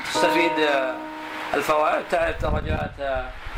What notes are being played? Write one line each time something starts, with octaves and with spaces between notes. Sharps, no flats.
D#4 B4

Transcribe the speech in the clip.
تستفيد آه، الفوائد تعرف درجات آه،